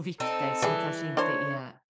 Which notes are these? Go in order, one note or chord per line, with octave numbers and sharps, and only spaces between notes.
C4 D#4 A4
E3 G3 G#4
D4 A#4 C5 C#5